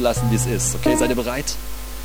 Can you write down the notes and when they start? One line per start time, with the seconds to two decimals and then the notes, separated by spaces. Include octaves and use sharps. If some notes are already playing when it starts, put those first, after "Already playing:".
0.16 B2
0.86 D#4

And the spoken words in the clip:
lassen, wie es ist. Okay, seid ihr bereit?